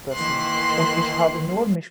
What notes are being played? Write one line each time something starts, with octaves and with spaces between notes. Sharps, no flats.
D#3 E3 A#3 C6 F#6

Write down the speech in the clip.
das nicht. Und ich habe nur mich